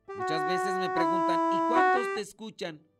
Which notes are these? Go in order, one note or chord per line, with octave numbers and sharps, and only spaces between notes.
G4
F#4
E4
F#4
G4